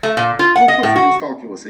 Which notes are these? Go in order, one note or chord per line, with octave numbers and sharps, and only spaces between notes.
A3
A#2
F4
F#5
D#5
A2
F#4